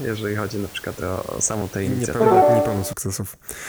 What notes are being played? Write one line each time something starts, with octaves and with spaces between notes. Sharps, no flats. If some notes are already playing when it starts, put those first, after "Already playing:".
A3
A4
F#3
F#4
D4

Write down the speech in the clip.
jeżeli chodzi na przykład o, samą tę inicjatywę. Niepełno, niepełno sukcesów.